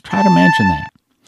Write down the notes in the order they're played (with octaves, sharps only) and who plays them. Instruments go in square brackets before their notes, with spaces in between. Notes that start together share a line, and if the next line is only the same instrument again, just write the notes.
[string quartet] A5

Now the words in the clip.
Try to imagine that.